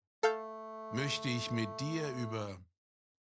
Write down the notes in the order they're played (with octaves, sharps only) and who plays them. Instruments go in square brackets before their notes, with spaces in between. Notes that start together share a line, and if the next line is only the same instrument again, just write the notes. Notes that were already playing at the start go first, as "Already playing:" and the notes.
[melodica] A3 [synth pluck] A4 F5 G6